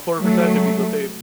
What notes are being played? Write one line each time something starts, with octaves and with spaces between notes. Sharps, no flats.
F#3 A3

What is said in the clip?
forwarda, že by do tej,